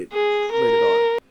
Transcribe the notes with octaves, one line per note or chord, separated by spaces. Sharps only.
G#4
A#4